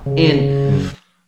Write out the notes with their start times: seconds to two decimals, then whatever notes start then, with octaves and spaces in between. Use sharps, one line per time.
0.06 C#3